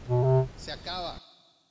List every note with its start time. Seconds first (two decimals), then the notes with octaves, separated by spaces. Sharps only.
0.08 B2
0.24 C3